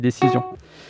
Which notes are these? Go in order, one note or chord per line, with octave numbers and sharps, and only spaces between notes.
F#4